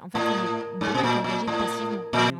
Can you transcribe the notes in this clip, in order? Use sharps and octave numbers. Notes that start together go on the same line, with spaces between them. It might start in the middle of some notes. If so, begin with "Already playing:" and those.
A2
G#2
B2
A#2
A#2
A2
A#2